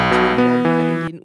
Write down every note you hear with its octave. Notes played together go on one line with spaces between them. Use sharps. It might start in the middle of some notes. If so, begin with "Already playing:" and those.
Already playing: B1
B2
B3
E3